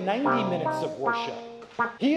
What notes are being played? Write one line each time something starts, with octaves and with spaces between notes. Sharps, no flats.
C3 G3 A#3
D#4
A#3
A#3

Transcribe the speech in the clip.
90 minutes of worship. He